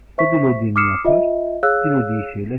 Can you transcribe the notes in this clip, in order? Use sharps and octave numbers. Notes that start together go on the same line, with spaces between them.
C5 E5 C#6 B6
D6 D#6 F6 C7 C#7 E7
F4 D#5 E5
G#4 C#5 F5 E6 F#6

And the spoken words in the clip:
O dilediğini yapar, dilediği şeyle